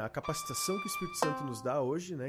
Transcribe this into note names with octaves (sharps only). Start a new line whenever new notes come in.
D6
C4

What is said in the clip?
A capacitação que o Espírito Santo nos dá hoje, né?